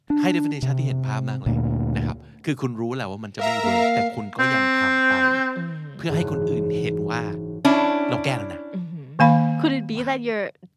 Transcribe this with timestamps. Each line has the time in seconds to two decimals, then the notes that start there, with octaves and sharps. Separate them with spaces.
0.10 D4
0.62 C3
1.46 D2 A#2
3.39 A#4 E5 F5 A#5
3.63 A#3 F5
4.39 C4
6.09 F#1 G#2 E3 C5 D#7
7.65 C#4 D4 E4
9.19 D#3 A#3 F5 B5